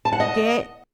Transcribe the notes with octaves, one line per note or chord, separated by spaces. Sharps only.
A5
F#5
D#5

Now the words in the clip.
qué